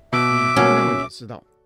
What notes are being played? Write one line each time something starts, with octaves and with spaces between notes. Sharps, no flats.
B2 E5 D6
B2 A#3 C#4 F#4